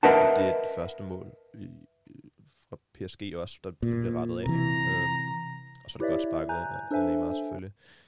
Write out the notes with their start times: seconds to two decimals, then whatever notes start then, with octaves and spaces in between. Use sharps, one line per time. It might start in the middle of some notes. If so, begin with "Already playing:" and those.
0.03 A#4 B4 D#5 E5 F#5 A5
3.83 A#2
4.46 C3 E3 A#5
6.00 E4 G4 B4 C#5 D5 E5
6.49 G#5 A#5 F#6 G6
6.91 D4 A4 B4 C5 E5 G#5